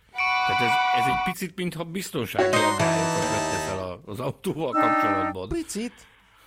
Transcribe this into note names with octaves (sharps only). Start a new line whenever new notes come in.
F#5 B5 C#6 D6 F#6 C#7 D7
E4 F#4 C#5
D4 D#4 C5 C6
E3 D#4 E4 A5
D#2
D4 D#4 G5 E6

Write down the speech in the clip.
Tehát ez, ez egy picit, mintha biztonsági aggályokat vetne fel az autóval kapcsolatban. Picit?